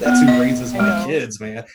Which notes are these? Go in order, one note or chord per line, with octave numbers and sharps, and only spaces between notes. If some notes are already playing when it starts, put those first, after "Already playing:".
B3
D#5
G#3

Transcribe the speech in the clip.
That's who raises my kids, man.